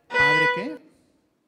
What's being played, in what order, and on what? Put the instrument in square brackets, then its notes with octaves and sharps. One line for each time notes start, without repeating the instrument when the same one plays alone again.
[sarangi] B4